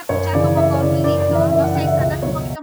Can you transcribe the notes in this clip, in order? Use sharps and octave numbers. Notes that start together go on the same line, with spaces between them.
F#2 C#5
C#3 E3 D5
F#2 E5
C#5
C#3 E3 D5
F#2 D5
D5
C#3 E3
E5
F#2 E5
F#5
C#3 E3 F#5
E5
C#2 E5
B2 F#3 C#5